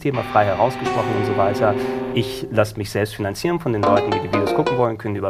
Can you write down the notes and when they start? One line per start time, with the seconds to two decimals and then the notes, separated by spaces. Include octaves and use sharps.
0.14 B2 G4
0.85 C3 F#4
3.83 D3 A#3
3.96 G#4
4.12 A4
4.33 G#3 D4 B4
4.47 F3 A#4
4.66 B4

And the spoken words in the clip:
Thema, frei herausgesprochen und so weiter. Ich lasse mich selbst finanzieren von den Leuten, die die Videos gucken wollen, können über